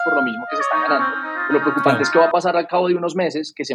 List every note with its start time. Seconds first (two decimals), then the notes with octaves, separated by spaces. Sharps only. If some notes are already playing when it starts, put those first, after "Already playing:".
Already playing: F5
0.49 D#5
0.61 C#5
0.73 D#4
0.87 C#4
0.99 C4
1.24 D#4
1.36 F4
1.49 D#4
1.62 C#4
1.74 C#4
1.86 D#4
2.00 F4
2.12 D#4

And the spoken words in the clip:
por lo mismo que se están ganando. Pero lo preocupante es que va a pasar al cabo de unos meses que se